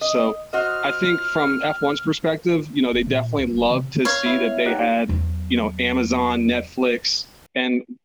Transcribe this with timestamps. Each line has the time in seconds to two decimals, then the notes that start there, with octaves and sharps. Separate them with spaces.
0.01 D#5
0.53 F#4 C5 D#5 F6
2.93 E1
3.07 A#2
3.38 C2
3.52 F#1
3.71 C3
4.05 C#5 F5
4.25 B3 E4
4.65 D#4 G4 F#5
5.08 E2 F#3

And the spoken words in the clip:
So I think from F1's perspective, you know, they definitely love to see that they had, you know, Amazon, Netflix, and